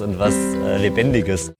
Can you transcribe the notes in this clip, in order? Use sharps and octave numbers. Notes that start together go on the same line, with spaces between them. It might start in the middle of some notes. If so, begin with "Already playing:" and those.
G3 C4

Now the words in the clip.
und was äh, Lebendiges.